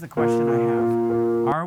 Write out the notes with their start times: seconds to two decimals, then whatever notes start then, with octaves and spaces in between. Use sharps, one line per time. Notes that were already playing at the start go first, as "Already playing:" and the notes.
0.17 A#2 A#3
0.48 A#2
0.79 A#2
1.10 A#2